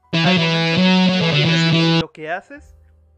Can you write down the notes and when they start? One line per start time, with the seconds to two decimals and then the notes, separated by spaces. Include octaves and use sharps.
0.14 E3
0.26 F#3
0.38 E3
0.78 F#3
1.09 F#3
1.22 E3
1.32 D3
1.45 E3
1.73 E3